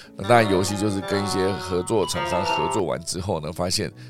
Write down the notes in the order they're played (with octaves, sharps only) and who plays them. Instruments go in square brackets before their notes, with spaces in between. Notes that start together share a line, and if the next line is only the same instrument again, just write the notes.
[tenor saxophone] G3 [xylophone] D5
[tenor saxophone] F3
F#3
[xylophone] D5
[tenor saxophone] F3
[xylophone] G#5
[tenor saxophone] G3
F#3
[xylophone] B5
[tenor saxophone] F3 [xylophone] A#5
[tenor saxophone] F3
[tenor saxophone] E3 [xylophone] A5
[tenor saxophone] C3 [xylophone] A#5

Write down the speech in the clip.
那当然游戏就是跟一些合作厂商合作完之后呢，发现